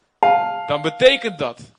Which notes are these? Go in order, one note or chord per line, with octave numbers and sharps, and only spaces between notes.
F5 A5